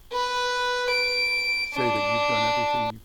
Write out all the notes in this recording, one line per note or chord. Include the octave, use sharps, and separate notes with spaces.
B4
D7
D4